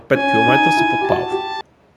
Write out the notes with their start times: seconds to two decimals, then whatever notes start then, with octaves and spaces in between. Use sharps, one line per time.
0.15 C#4 G#5
0.46 D#4
0.77 E4
1.01 G4
1.09 F#4 A5
1.31 G4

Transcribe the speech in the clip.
5 км се подпалва.